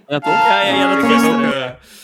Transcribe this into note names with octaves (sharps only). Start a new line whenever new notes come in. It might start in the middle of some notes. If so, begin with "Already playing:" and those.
F5 A5 A#5
C#4 G#4 D5
A#3 C#5 C#6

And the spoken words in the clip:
Ja, toch? Ja, ja, ja, dat ik gisteren. ook, eh, ja.